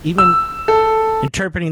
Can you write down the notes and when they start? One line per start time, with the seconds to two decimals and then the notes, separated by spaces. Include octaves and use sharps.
0.18 E6
0.68 A4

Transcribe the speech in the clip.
Even interpreting